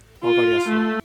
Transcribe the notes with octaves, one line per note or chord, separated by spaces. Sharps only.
F4
A3